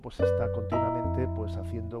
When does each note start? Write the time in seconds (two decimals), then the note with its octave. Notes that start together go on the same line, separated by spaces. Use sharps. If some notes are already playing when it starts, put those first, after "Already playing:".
0.19 F#2 B4 D5
0.72 E4 D#5 A#5
1.04 F2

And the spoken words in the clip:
pues está continuamente pues haciendo